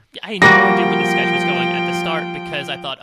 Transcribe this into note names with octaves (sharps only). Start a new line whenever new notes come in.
F3 G3 A#3 F#4 G5 A#6